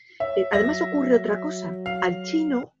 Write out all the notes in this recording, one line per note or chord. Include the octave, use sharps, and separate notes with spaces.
C#5 E5
F#3 E5 A#6
F5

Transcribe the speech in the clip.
Eh, además ocurre otra cosa. Al chino